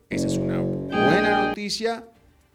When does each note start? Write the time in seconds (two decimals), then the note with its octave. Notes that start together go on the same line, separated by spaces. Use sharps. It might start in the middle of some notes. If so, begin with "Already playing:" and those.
0.11 F#1
0.92 A#1 G#3 G#4 G5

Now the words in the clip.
Esa es una buena noticia